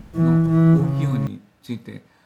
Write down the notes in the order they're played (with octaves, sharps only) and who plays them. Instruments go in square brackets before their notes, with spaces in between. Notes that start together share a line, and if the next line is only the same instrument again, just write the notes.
[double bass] E3
E3
C#3